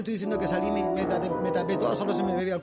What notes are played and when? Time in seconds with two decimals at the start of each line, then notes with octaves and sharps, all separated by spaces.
0.23 F3 D4 E4 F#4
0.98 A#1 E2 D#3 E3 D#4 F4
1.28 A1 C3 D#3 D#4 B4
1.68 F2 C#3 D#4 E4 C5
2.03 B3 C#4 F4